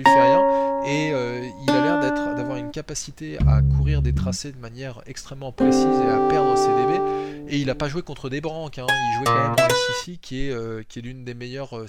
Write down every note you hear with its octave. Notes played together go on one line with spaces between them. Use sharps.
C#4 A#5
D4
C#2
F#2
D3 C4 G4
G#5
A#2
E4
B4